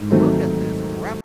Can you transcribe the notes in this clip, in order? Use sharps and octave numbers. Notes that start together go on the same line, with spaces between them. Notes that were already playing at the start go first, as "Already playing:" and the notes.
Already playing: G#2
D#3 F#3 A3 C4